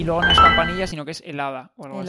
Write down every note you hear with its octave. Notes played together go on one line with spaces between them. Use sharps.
G6
F#7
E6
B6